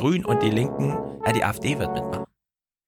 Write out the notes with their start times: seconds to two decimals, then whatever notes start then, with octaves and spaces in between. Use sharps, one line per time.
0.25 C#2 B2 A3 G#4
0.88 A4
1.20 A4
1.50 C#2 C#3 F#3 A3
1.81 F#4